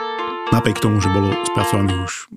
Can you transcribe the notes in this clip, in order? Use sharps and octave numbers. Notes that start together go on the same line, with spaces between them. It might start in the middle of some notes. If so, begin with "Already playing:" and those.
Already playing: A#3 A4
F4
A#3
A#3
A4
F4
A#3
A#3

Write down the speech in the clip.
Napriek tomu, že bolo spracovaných už